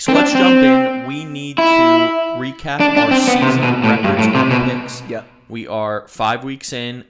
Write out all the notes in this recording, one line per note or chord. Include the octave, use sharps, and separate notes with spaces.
C4
D4
C4
E4
D4
D4
C4
B3
C3
B2
A2
G2
A2
C3
B2